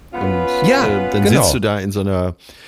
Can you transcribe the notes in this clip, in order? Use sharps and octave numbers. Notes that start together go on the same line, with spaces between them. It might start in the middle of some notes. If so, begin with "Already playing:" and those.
B3 C#4 F4 B4